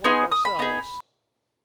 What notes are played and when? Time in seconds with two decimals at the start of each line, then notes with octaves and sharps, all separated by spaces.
0.04 B3 D#4 G#4 C6
0.32 D#6
0.45 B5
0.59 B3 D#4 G#4